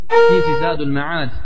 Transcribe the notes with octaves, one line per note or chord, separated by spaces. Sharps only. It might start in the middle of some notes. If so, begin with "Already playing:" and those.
A#4